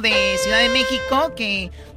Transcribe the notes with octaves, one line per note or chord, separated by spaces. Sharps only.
C5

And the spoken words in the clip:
de Ciudad de México, que